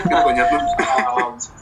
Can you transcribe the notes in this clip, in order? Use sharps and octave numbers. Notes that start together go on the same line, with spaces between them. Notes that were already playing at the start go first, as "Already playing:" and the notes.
F5